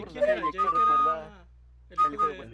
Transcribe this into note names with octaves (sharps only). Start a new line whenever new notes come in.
D5
D#5
C6
D#6
D6
D#6
D#6
D#6